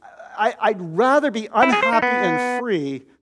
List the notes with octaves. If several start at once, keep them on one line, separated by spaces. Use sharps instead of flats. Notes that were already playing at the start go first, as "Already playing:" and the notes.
E4
G#4
C5
D#4
B3